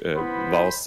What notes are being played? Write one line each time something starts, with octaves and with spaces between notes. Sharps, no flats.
B3 E4 C5 B5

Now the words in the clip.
äh, was